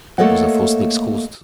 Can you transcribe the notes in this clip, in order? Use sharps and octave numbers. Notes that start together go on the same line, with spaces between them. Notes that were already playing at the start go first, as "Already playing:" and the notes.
A3 A#3 A4 C#5 D#5 F#5